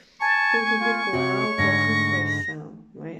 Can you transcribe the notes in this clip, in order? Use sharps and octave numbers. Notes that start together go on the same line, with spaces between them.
G#5 A5 C#6
F4
C3 C4 F#4 C#5
G#2 D3 G#3 A#6